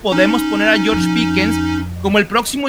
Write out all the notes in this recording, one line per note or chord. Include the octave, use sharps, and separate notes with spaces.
C#4 D#4
F2